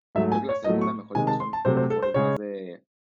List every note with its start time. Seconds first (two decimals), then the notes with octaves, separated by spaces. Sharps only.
0.15 G#2 F#3 A3 E5
0.32 G#5
0.49 C#5
0.64 A2 F#3 A3 D#5
0.81 C#6
1.15 C3 D#3 G#3 G#5
1.27 A5
1.40 C6
1.53 A5
1.65 C3 F#3 A3 C5
1.77 C5
1.90 A4
2.02 C5
2.14 C#3 G#3 C#5